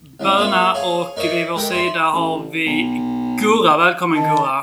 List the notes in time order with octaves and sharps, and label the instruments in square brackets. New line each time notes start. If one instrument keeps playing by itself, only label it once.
[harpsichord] C2 C#3 G#3
A#3 F4 G#4 D5 E5
G#4 C#5 F5 G#5
D#4 A#4 C#5 D5 E5
G#3 G4 A4 A#4 G5
D5 E5 C6
[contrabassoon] A1
B1
[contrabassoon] D#3 [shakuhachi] A5